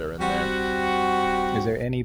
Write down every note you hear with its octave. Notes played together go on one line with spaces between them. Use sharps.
G3 C4 F#4